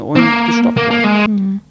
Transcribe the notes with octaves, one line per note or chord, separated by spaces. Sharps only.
C4
A#3
A#3
A#3
G#3